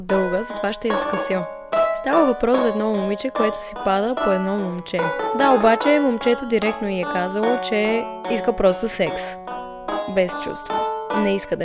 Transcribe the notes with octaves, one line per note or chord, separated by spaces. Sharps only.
G#3 B4
G#3
D4 C#5
D5
C#5
G#3
G#3 E5
B3 D5
G#3 C#5
G#3
G#3 D5
B3
D4 E5
E3
C#4 B4
A4
G#3 A4
G#4
A4
C#4 B4
C#4
A3 G#4
D4
F#3 F#4
A3
F#3
F#3
F#3
B3
G#3 G#4
D4
G#3 A4
D4 B4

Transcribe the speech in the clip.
дълга, затова ще я скъся. Става въпрос за едно момиче, което си пада по едно момче. Да, обаче момчето директно й е казало, че иска просто секс. Без чувства. Не иска да